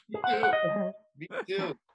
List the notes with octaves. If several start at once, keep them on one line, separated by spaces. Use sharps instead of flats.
G#4
F#5
C5
F#5
D#5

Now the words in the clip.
Me too. Me too.